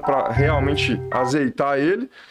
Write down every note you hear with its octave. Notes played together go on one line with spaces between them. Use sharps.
F#5 G5 A#5 B5 E6
C#2 F#2 C3 F5 G6 C7
G4
G5 A5 B5 E6 A#6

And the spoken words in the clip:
para realmente azeitar ele,